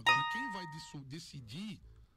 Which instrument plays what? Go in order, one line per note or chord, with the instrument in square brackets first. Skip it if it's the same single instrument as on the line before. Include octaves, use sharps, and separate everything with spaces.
[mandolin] A#5 D#6